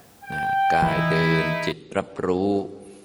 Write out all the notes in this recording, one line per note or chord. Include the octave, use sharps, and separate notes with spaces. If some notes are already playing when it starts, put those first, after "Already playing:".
G5
E3 D#4 E4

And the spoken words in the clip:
นะกายเดินจิตรับรู้